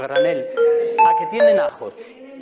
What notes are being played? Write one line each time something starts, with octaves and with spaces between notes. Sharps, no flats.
C5
A#4
A5
D5